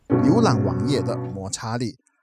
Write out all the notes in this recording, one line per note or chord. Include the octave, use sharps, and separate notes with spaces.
G2 B2 C#4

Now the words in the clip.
浏览网页的摩擦力。